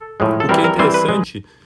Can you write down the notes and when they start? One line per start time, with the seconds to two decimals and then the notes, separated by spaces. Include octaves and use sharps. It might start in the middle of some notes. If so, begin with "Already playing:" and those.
Already playing: A4
0.20 A2 F3 G#3
0.40 A4
0.49 E3 G3 C4 A#4
0.64 A#4
0.79 E3 G3 C4 C5
0.94 B4
1.09 G#3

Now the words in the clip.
O que é interessante